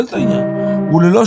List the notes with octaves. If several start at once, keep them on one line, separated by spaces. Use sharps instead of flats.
C#3 G3 E4 D#5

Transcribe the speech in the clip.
את העניין. וללא